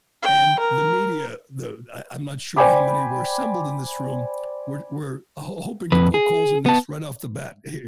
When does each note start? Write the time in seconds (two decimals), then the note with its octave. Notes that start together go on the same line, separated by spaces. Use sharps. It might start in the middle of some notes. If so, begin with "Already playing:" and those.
0.23 G5
0.59 A#4
2.56 C5 D5 G5 G#5 B5 D6
5.92 F2 B4
6.14 G#4
6.66 B3 A5